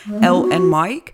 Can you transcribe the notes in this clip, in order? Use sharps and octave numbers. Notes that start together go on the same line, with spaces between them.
G#3
A3
B3
E4
F#4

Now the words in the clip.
L en Mike.